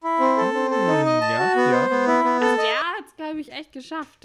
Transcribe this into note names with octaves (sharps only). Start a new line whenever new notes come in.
E4
C4
A4
C4
A4
D#4
D#5
A5
F#4
B3
C5
B3
E4
B3
A4
D#5